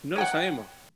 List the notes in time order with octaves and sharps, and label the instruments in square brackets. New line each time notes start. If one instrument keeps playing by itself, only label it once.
[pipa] C#5
G5
F#5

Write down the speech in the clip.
No lo sabemos,